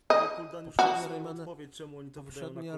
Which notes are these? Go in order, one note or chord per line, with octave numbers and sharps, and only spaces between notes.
D#5
F#4